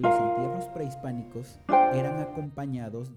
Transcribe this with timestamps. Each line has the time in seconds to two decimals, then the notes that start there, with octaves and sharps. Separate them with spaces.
0.03 F4 A#4 F5
1.69 D4 F4 C5 G5